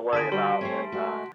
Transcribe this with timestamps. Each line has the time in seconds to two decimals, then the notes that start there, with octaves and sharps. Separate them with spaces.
0.13 D#2 D3 B3 G#4 A5 B6 D7
0.32 G3 F#4 G5 C6
0.61 A3 C4 G#4 C5 C#5
0.92 G#3 A3 F#4